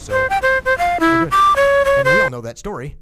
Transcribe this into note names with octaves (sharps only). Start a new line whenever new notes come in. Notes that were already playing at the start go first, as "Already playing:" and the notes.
C5
G5
C5
C5
F5
E4
D6
C#5
C#5
C5